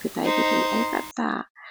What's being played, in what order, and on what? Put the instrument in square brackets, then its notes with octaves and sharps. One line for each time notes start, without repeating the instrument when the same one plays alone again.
[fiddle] D#4 C5